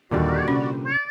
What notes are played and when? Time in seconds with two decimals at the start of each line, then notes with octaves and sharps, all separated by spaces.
0.11 D#2 A#2 D3 G3 F#4 D5
0.48 C3 C#4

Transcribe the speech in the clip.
Mommy,